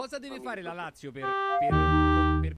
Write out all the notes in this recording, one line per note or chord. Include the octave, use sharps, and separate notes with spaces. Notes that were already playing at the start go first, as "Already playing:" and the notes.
G4
F5
D#2 D#3 G4
D#4